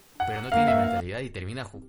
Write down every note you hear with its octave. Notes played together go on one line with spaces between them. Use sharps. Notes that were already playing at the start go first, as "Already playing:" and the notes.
F#5
A#3 F5
E5
F5